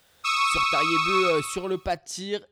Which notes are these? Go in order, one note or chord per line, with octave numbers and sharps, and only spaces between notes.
C#6 D#6 E6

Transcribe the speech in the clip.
sur Tariebeu euh, sur le pas de tir.